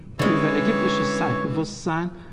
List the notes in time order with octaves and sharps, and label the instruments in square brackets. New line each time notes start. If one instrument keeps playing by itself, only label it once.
[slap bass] D3 C#4 [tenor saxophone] E3 [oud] G3 G#3 [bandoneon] C#5 C#6